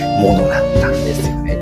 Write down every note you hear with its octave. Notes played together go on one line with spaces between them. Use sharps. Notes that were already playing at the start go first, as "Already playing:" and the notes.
Already playing: F5
C#5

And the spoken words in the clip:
ものだったんですよね。